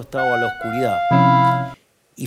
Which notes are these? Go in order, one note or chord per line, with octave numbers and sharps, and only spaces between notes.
F#5
F5
C3 F3 C#4 E4